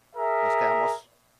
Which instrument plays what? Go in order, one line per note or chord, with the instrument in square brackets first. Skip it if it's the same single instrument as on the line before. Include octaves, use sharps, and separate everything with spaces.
[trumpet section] G#4 A#4 E5